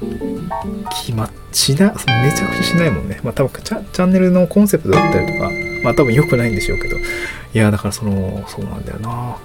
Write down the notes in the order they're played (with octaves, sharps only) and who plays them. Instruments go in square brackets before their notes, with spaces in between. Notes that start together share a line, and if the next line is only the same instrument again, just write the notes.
[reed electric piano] G#3 A#3 F4 G4
G3 A#3 C4 C#4 A4
D#3 F3 F#3 A3
E5 G5 A5 A#5 C#6
G3 A3
F#5 A#5 D#6
[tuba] A#1 [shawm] C#5 [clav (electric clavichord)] G5
[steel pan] D#3 E3 G3 [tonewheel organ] F4 [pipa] C#5 D5 G#5 [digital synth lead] C7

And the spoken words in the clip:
気ましなめちゃくちゃしないもんね。まあ多分チャチャンネルのコンセプトだったりとかまあ多分良くないんでしょうけど。いやだからそのそうなんだよな。